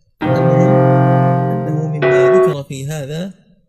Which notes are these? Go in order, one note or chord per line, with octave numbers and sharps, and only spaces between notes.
C3 D#3 F3
F#4 B4 E5